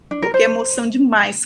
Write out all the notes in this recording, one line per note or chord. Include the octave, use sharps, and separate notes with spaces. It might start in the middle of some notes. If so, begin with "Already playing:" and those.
D4
A#4
C5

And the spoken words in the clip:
Porque é emoção demais